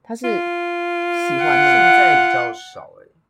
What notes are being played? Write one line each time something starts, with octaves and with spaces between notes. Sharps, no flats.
F4
F#5